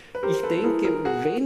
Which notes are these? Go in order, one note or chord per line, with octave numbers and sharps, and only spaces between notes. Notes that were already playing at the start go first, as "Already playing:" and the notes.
B4
G4 A#4 C5
A4 B4
A4
E4 G#4 A#4
G#4 A#4
F#4 G#4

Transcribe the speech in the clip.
Ich denke, wenn